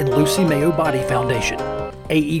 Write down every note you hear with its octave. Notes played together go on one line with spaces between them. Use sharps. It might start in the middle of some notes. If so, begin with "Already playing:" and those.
Already playing: G3
A#3 D#4
D#3 C#4
C4
D#3
G3 C#4
A#3
D#3
C#3 C4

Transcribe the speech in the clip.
and Lucy Mayo Boddie Foundation, A.E.